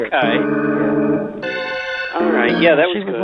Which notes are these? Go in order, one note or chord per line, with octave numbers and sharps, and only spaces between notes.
D3 G#3 A3 D4 D#4
C5 F#5 A5
A3 D#4 F#4 G4
F3 A#3 D#4 C#5 G6 G#6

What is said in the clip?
Okay. Yeah, the reader. All right. Yeah, that she was was good.